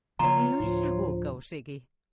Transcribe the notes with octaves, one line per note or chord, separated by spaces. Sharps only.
C#3 F3 A#3 F4 C#5 A#5
D2 A2 F3